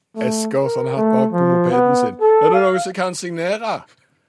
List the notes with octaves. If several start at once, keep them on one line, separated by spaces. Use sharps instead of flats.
A3
A#4
A3
F3
B3
A4
F5